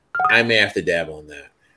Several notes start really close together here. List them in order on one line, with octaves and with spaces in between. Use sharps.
F6 F#5 D#6 A6